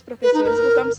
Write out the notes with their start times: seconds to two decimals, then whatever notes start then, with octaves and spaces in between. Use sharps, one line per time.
0.22 B4
0.34 D#4
0.45 A#4